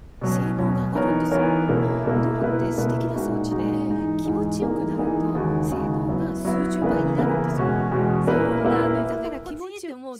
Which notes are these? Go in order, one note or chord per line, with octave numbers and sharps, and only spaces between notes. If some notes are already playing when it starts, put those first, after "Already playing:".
B2 F#3 C#4
B2 F#3 C#4
E3 B3 D#4 A#4 C#5
E3 B3 D#4 A#4 C#5
B2 A#3 E4
B2 A#3 E4
B2 A#3 E4 B4
B2 A#3 E4 B4
A#2 G#3 D#4 F#4
A#2 G#3 D#4 F#4
G#2 E3 G#3 D#4
G#2 E3 G#3 D#4
E3 A#3 D#4 G#4
E3 A#3 D#4 G#4
D#2 C#3 G#3 D#4 F#4
D#2 C#3 G#3 D#4 F#4
F#3 B3 E4
F#3 B3 E4
C#3 E3 A#3 E4 B4
C#3 E3 A#3 E4 B4
E2 B2 G#3 C#4 F#4
E2 B2 G#3 C#4 F#4
A#2 A#3 E4 B4
A#2 A#3 E4 B4